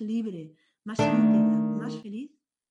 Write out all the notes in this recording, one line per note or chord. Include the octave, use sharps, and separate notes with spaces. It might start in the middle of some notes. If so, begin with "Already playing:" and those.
D#3 A3 D4